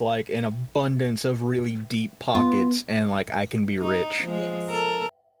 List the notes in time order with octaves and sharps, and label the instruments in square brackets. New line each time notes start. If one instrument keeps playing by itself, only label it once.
[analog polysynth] B3 [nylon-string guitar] F4
[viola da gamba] D#4
F3 G#3
A4 A#4